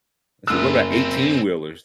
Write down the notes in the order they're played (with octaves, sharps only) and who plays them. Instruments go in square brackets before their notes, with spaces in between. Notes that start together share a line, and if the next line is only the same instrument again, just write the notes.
[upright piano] F#1 E6 [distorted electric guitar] A3 F4
[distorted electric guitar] C4 C#4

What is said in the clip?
let's see. What about 18 wheelers?